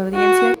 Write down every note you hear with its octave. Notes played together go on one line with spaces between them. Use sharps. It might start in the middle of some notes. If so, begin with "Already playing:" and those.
F#4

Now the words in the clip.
audiencia